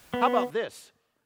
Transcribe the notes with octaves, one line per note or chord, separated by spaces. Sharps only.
B3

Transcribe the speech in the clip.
How about this?